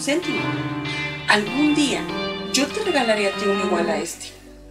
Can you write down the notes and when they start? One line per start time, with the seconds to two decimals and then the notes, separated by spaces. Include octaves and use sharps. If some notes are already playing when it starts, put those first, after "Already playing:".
Already playing: D#3 F3
0.23 D#3 D4
0.30 D3
0.37 C3
0.45 D3
0.86 D4
1.47 F3 G4
1.68 D#3
1.89 F3
2.10 G3 D5
2.71 D#5
2.86 F5
3.02 F5
3.17 D#5
3.33 G3
3.54 G#3
3.75 B3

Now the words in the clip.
céntimo. Algún día yo te regalaré a ti uno igual a este,